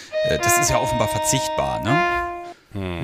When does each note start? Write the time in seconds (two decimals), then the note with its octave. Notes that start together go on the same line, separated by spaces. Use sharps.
0.12 D#5
0.41 F4
0.70 D#4
1.87 F4